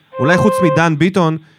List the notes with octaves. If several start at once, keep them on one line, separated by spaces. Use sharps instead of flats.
C5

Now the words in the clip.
אולי חוץ מדן ביטון,